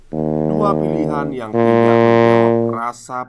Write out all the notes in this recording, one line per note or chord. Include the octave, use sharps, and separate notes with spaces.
D#2
A#2